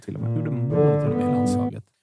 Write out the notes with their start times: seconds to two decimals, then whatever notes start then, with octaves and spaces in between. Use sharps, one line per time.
0.19 A#2
0.71 D3
1.11 B3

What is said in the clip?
till och med. Gjorde mål till och med i landslaget.